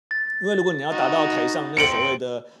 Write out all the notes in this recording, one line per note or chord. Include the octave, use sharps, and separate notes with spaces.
A6
D#4 F#4
C4 C#7 D7 F#7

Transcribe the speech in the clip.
因为如果你要达到台上那个所谓的。